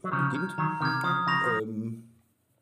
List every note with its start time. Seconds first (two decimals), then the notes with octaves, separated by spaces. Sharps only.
0.04 F#3
0.12 C#3 F3 A#5
0.35 F6 G#6
0.58 D#3 F#3 A#5
0.81 C3 D#3 F6
0.85 G#6
1.04 C#3 F3 D#6
1.27 C#3 F3 A#6 F7
1.44 F3